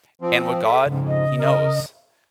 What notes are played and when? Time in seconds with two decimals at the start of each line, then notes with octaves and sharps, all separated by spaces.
0.21 F3 C4
0.65 A4 E5
0.86 F2 G#2 C#3
1.07 D#5
1.39 A#4 D#5